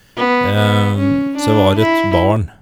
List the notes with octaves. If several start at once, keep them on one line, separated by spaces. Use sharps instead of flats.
B3
B3
C#4
D4
E4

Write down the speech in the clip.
Eh, så jeg var et barn